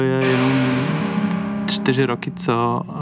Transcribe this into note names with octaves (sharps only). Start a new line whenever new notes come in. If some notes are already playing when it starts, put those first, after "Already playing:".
G#3 C#4 G4 A#4 D5